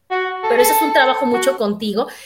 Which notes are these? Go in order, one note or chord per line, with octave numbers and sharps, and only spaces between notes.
F#4
A4
G#4
A4
F#4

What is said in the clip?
Pero eso es un trabajo mucho contigo